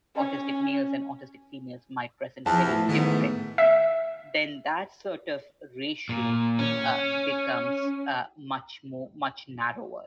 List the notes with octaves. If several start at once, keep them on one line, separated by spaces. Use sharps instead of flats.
C#4
E2 F3 A5
A2
G#2 D#3 A3 B3
E5
A#2
C#4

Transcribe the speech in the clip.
autistic males and autistic females might present very differently, then that sort of ratio uh, becomes uh, much more much narrower.